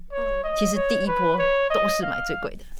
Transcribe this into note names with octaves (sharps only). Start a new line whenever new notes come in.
C#5
D#5
C#5
B4
C#5
D#5
F5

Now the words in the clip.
嗯，其实第一波都是买最贵的。